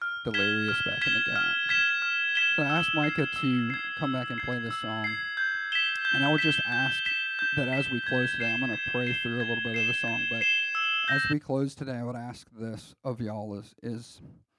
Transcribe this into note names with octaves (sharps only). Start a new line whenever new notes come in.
F6
G#6 B6 E7 G7
F6
G#6 B6 E7 G7
F6
G#6 B6 E7 G7
F6
G#6 B6 E7 G7
E6
G#6 C7
E6
G#6 C7
E6
G#6 C7
E6
G#6 C7
G6
B6 E7 G7
G6
B6 E7 G7
G6
B6 E7 G7
G6
B6 E7 G7
G#6
C7 E7 G7
G#6
C7 E7 G7
G#6
C7 E7 G7
G#6
C7 E7 G7
E6
G6 A#6